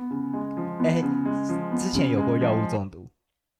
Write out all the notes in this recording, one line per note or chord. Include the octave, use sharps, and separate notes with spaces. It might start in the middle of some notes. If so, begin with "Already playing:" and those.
Already playing: B3
C#3
G#3
F3
B3
C#3
G#3
F3
B3
C#3
G#3
F3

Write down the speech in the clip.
哎、欸，之前有过药物中毒。